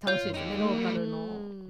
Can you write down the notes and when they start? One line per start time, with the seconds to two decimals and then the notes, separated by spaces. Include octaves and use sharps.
0.07 F4 C#5 G6
0.34 D#4 G4
0.77 F#3 G3